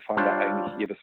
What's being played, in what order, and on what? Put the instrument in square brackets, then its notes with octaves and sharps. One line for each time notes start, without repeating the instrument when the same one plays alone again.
[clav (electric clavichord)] G3 D4 F4 C5 C#5 E5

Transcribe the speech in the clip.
fahren da eigentlich jedes